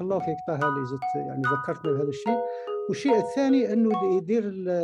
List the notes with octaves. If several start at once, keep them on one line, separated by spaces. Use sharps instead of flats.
F#5
B5 D#6 F#6
F#5
B5 D#6 F#6
G#4
B4 F5 A#5
G#4
B4 F5 A#5
B4
F#5 C#6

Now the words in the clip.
الله فيك طه اللي زدت يعني ذكرتنا بهذا الشيء. والشيء الثاني أنه يدير